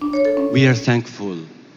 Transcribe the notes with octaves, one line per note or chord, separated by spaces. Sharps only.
D4
C#5
A4
C#4